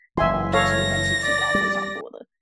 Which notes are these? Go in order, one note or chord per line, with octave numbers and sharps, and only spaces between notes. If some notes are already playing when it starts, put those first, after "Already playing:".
F#1 E3 E5 G#5 C6
A4 C#5 F5 A#6
D5
G3